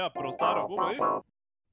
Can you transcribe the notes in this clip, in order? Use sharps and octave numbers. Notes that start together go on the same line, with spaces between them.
F#2 F4
G#2 A3 C#4 E5 G5
D2 F#3 C4
G#1 C#2 G#2 B4 C#5 E5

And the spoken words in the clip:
Aprontaram alguma aí?